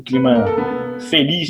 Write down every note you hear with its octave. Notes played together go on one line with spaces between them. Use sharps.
B4
A#3
A#4
A4
B3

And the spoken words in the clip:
clima feliz,